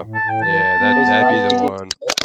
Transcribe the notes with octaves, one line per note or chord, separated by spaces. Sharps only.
A2
A5
A2
G5
E3 A5
B3